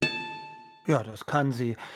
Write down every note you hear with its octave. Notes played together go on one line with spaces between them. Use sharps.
A5